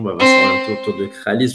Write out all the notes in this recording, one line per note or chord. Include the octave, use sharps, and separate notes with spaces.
C4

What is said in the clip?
bah, va s'orienter autour de créalisme.